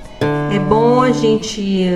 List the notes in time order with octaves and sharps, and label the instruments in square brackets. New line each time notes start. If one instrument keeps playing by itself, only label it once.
[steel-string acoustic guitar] D3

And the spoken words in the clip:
é bom a gente